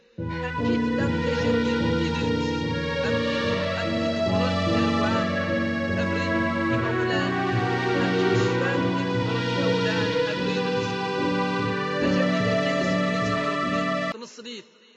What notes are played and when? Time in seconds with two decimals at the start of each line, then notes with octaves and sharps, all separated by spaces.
0.18 E2 B4
0.58 D3 A#3
0.99 E2 A#4
1.40 D3 A#3
1.80 E2
2.21 D3 A#3
2.62 E2 C#5
3.03 D3 A#3 D5
3.43 F#2 E5
3.85 E3 A#3
4.25 F#2 D5
4.66 E3 A#3
5.07 F#2 C#5
5.48 E3 A#3
5.89 F#2 E4
6.29 E3 A#3
6.70 B2 F#4
7.10 F#3 C#4 E4 G4
7.51 B2 A#4
7.93 F#3 C#4 E4
8.32 B2 B4
8.74 F#3 C#4 E4
9.14 B2 A#4
9.55 F#3 C#4 E4
9.96 D3 B4
10.36 F#3 B3 D4 G4
10.77 D3
11.18 F#3 B3 D4 G4
11.59 D3 D5
12.00 F#3 B3 D4 E5
12.40 D3 E5
12.81 F#3 B3 D4
13.22 D3
13.62 F#3 B3 D4